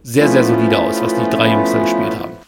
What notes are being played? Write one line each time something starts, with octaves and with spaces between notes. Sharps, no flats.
F3 A3 B3 C#4 E4 F4